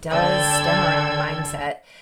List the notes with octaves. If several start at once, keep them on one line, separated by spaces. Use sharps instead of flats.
D3 A4 D5 G5 E6 G#6